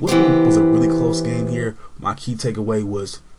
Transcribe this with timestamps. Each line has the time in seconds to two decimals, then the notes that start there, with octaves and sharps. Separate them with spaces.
0.07 E3 B3 G4 C5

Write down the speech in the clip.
This one was a really close game here. My key takeaway was